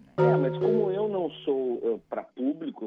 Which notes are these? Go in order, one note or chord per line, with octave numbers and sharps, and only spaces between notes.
D#3 F#4 C5 A#5
F#4 A#4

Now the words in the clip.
Né? É, mas como eu não sou para público,